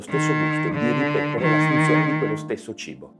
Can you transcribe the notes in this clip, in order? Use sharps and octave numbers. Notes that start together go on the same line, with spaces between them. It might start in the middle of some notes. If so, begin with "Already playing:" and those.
D#3
D3
D#3